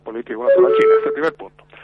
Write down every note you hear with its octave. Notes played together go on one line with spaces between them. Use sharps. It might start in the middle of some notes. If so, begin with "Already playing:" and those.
C#5
F#4
A4